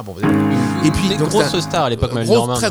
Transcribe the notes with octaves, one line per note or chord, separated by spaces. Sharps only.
G#1 G#2 D#3 G#3 C#4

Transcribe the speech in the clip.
Bon, voilà. Une, Et puis, une donc, grosse un- star à l'époque, euh, Normand, Très hein.